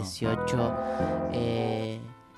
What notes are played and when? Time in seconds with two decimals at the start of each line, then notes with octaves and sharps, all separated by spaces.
0.24 E1 F4 A#4 D#5 F#5
0.37 B4
0.57 D2 B3 C4
1.00 F2 D#3 G5
1.53 E2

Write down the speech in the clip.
2018. Eh,